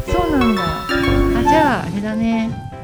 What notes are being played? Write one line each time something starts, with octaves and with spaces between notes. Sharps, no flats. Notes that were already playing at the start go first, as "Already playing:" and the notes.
F#4 A#4 C#5
C#6 E6
B5 E6 A6
C#4 F4 D5 F6 A6
G1 C#6
A5